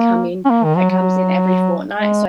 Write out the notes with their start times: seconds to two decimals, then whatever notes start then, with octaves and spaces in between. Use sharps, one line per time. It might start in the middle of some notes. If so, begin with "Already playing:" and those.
Already playing: A#3
0.45 C#4
0.50 A#3
0.64 D#3
0.76 F#3
0.90 F#3
1.97 G#3